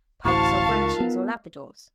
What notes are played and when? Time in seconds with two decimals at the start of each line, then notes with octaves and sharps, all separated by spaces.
0.25 D1 A1 E4 F#4 C5 F5 A5 C#6
0.69 C#2 D#4 F4 A#4
1.00 B3